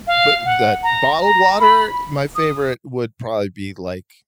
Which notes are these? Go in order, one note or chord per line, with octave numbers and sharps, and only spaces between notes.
F5
F#5
A#5
A#5
B5
D#6